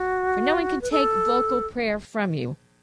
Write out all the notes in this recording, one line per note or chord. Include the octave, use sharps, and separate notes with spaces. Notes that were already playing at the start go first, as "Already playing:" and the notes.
Already playing: F#4
B4
A4